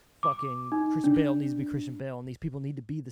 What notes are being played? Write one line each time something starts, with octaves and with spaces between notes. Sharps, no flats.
D6
D#4
D4